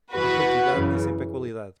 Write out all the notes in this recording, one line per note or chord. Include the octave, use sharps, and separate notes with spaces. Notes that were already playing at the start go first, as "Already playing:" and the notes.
E2 E3 F#4 B4
F#2 C#3 E3